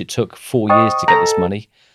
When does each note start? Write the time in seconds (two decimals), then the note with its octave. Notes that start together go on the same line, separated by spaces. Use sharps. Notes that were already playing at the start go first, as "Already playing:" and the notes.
0.69 C5 D#5 G5 C#6 D#6
1.08 A4 A#5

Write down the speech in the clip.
It took four years to get this money